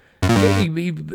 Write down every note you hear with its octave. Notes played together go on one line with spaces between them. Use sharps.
F#2
A#2
G2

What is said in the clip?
he, he